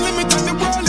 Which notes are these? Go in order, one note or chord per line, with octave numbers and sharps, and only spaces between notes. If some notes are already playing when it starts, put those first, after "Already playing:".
Already playing: A#3 D#4
F3